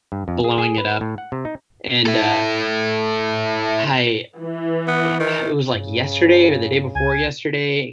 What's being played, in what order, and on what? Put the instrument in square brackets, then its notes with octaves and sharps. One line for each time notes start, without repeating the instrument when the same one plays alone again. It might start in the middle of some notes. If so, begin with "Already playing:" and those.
[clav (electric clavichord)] G2
F2
G#4
G#4
B4
A2
F#5
C3
D#4
[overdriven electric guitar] E4 A4
[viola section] E3
[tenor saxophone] B3
D#3
[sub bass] G2 [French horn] C#3
[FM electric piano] C#2 [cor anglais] G#5